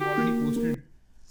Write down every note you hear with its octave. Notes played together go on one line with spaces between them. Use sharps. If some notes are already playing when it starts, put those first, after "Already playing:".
Already playing: F#4 G4
A#3
A#3